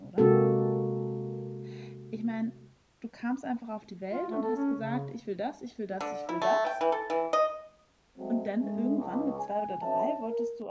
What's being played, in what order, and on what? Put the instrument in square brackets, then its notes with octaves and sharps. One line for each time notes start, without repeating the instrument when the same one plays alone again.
[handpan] C3 G#3 A#3 F#4 G4 A4
[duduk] F4
A3
A4
C#4
C#3
[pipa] D3
E4
A3
G5
E3
A4
E3
D#5
[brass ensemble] F#3 G#3 A3 C4
G#3 A3
C#2
G#5
B1 F2 B2 C#4 E5 A5
A#4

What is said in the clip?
oder? Ich meine, du kamst einfach auf die Welt und hast gesagt, ich will das, ich will das, ich will das. Und dann irgendwann mit zwei oder drei wolltest du